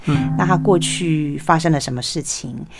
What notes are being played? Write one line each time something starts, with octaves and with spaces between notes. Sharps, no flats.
D#3 C4